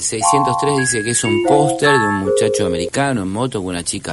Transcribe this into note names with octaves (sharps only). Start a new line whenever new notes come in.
F5 G5 A5 C6 C#6
G#6
F4 C#7 F7
E4 C5 F5 F#5
A5 C#6 E6 G#6 A6
G#4 A#4 C5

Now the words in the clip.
603 dice que es un póster de un muchacho americano en moto con una chica